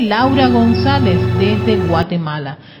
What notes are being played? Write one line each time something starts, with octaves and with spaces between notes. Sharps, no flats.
F#2 A#2 F#4 A5 E6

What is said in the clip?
Laura González desde Guatemala.